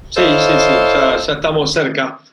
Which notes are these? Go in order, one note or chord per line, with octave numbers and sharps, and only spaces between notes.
E4 A4 C5 C#5 D#5 F5